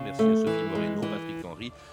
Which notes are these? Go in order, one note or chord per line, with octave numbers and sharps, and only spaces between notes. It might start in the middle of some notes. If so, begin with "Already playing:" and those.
Already playing: C#3
A3
E3
G#3
E3